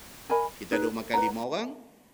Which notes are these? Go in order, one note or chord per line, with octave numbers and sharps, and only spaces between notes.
A#4 D#5 G#5 B5
D#4 G#4 B4
B4 F#5 A#5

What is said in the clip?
Kita duk makan lima orang